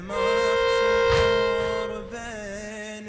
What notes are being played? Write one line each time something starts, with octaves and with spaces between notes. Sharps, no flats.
A#4 C5